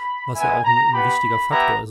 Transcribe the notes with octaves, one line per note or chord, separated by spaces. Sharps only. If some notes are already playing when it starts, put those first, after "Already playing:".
Already playing: B5
G#3 B3 E4 G#5
A#5
B3 G4 B5
B3 E4 G4 A#5